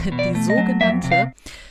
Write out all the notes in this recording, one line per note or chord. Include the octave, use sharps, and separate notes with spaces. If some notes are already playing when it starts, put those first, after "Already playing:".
Already playing: E2
B2
D5
A3
D#5
F#3
F2 E5
C3
F5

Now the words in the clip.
die sogenannte